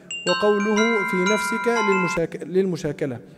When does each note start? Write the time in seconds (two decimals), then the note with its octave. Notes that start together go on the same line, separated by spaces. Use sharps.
0.11 F7
0.27 C6 E6 G6 F7
0.60 D7
0.76 B5 F6 C7
1.26 B5 F6 D7
1.76 A5 C6 F6 C7
1.92 E7